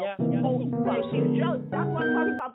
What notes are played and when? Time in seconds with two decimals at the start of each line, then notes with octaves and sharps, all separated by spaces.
0.19 C3 D#3 E3 A#3 B3
0.73 A#3 B3
0.85 G4 B4 C#5
1.12 D3 F3 G#3 B3 A4 A#4
1.72 C#3 G3 E4 G#4 F#5
1.99 B3 D#4 A#4 F#5 G6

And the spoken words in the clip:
Yeah, yeah. Oh, and she's jealous. That's what I'm talking about.